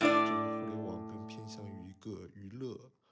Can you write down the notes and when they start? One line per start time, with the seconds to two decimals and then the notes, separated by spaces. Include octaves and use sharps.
0.01 A2 D4 D5